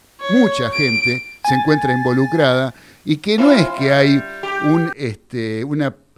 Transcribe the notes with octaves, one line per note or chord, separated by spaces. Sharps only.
C#5
D7
G#5 A6
C4 E4 F4
G3
G4